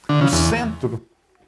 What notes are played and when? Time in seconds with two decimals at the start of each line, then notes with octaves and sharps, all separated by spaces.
0.09 D3
0.21 C#3
0.33 E2